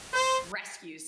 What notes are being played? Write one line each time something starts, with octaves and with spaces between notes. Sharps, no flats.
C5